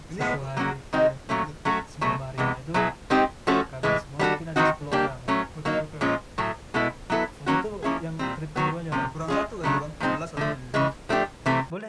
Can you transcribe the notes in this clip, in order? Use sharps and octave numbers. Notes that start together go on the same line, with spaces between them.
A2 F3 G#3 B3
F#3 A#3 C#4 F#4
D#3 G#3 C4 D#4 F#4
A#2 F#3 A3 C#4
F#3 A3 C#4 F#4 A4
B2 F#3 A3
C3 E3 G#3 B3
B2 F#3 B3 E4 G#4
G#3 C4 D#4 G4
F3 A3 C#4 F#4 A4
A2 E3 G#3
G3 B3 D4 F#4 A4
D#3 G#3 C4 D#4 F#4
G3 A#3 D4 G4
F#3 A3 C#4
F#3 A#3 D#4
A#2 F3 G#3 C#4 F4
A2 F#3 A3
B2 G#3 B3 E4 A4
F#3 B3 E4 A4
F#3 A#3 C#4 F#4
F3 A#3 C#4 E4 G#4
A#2 G3 C4
D#3 F#3 B3
C3 F3 A#3 C#4
G#3 C#4 F4 G#4
C#3 F#3 A3 D4
A#2 F3 G#3 C4 D#4
D3 F3 A3
C#3 E3 G#3
F3 A3 D4 G4
C3 E3 A3 C4